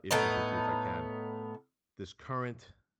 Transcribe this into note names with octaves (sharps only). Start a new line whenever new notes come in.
A2 B3 D#4